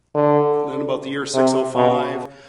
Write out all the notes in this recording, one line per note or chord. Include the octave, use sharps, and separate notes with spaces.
D3
C3
B2